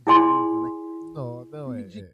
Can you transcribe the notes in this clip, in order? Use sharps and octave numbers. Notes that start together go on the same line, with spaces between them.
E4 F4 G#4 D5 G#5 C6